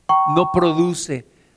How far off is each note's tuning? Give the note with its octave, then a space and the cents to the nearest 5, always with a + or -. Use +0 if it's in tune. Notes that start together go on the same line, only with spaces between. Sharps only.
G5 -35 A#5 +0 C#6 +0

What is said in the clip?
no produce,